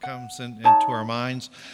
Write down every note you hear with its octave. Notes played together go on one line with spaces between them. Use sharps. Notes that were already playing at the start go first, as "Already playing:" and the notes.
F#5
D#4 C#5 A5 A#5